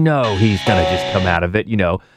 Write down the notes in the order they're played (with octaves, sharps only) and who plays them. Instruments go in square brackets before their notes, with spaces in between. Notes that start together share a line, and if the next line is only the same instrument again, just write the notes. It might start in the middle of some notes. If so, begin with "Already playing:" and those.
[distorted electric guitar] C2 G#5
[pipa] F#3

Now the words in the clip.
know he's going to just come out of it, you know,